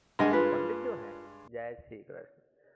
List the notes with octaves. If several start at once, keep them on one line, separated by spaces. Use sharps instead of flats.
G2 G#3 A#4 D#5 F#5 G#5
F4 A#4 B4